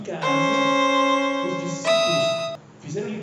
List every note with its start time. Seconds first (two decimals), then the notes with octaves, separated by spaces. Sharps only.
0.21 C#4 C5
1.84 E5 D#6